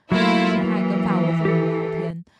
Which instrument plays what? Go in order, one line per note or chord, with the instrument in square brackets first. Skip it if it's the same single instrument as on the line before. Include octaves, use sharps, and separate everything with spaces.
[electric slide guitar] F#3 A#3 [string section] A3 E4 F4
[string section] E3
[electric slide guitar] G4 A4